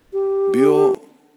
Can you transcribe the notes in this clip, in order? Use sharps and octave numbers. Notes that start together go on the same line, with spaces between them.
G4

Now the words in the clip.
vio